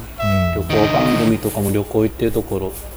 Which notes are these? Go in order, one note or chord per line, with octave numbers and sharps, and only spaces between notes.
E5
D3 D#3 D#5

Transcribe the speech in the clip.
うね、うん。旅行番組とかも旅行行ってるところ